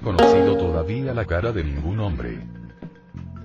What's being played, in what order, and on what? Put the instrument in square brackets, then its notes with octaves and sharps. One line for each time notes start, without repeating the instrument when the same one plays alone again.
[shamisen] A#3 C#4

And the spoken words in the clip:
conocido todavía la cara de ningún hombre.